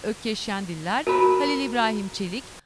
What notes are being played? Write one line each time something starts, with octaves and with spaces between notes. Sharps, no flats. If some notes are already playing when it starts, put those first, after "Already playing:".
F#4 A#4 A5 B5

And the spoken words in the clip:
Ökkeş Şendiller, Halil İbrahim Çelik,